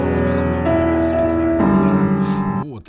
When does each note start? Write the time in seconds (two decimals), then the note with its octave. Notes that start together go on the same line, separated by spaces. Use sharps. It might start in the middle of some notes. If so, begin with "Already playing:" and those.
Already playing: E2 B2 F#3 B3 C#4 B4
0.65 E4 E5
1.13 E4 E5
1.59 F#2 D3 G3